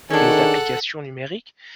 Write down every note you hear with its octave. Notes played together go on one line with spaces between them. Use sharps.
D#3 C#4 D4 G#4 A4 F#5